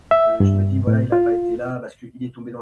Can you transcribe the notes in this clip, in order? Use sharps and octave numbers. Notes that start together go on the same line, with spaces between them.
E5
G2
A2
F4